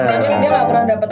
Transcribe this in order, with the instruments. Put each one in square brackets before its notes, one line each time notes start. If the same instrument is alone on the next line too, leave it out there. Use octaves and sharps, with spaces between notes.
[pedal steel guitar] F5 G5
[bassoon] D4 [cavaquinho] C5 [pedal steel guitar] G#5 A#5
[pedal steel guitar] D#3 [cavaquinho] G4 G5 D#6